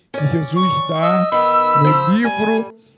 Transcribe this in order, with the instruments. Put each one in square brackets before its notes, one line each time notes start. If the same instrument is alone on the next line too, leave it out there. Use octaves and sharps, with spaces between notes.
[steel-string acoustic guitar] C#4 D5
[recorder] C#6
[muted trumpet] D#5 [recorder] E6
[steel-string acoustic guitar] D#3 B3 [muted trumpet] B5
[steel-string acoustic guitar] F3 C5
[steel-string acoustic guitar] G3 [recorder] G#5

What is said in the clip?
que Jesus dá no livro